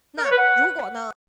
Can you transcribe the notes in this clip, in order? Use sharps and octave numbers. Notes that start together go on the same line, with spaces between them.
A#4
C#5
B4
F#5